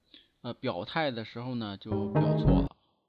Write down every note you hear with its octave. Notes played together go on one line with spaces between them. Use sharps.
G#2 G3
D3 D#3 A3 D#4 G#4
G1 C2 C#3 F#3